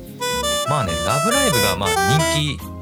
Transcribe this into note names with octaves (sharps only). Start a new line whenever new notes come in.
B4
D5
E5
D5
E5
D5
B4
A4
G4
E4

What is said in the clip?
まあね「ラブライブ!」がまあ人気